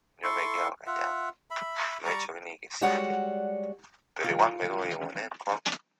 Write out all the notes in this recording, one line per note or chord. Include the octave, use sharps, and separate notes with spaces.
E4 A4 C6 C#6
F4 E5 F#5
E5 B5
G3 D5 A#5 C#6
G3 G#3 F#4 C#5 D5 F#5
F4